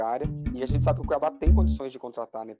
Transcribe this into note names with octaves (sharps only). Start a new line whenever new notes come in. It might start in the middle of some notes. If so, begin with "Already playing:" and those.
D3
B3
E1
C#4
D2